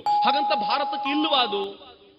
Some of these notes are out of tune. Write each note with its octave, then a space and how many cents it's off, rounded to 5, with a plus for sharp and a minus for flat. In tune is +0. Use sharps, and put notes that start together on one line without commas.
G#5 +0
C6 +45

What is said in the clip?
ಹಾಗಂತ ಭಾರತಕ್ಕೆ ಇಲ್ವಾ ಅದು?